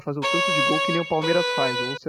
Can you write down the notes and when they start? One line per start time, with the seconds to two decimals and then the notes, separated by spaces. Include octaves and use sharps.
0.22 C#5
1.21 B4